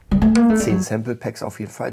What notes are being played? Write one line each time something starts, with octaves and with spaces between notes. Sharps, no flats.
G3
A3
A#3
A3
G3
F#3